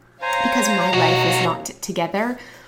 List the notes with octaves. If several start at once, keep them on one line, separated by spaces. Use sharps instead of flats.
C5 C#5 F5 G#5 A#5
D#2 B2 G#3 F#4